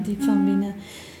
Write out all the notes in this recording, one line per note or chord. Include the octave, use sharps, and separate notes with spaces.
C#4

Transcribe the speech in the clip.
diep van binnen.